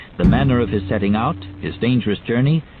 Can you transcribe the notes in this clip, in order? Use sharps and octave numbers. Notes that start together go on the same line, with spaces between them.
F#2 D3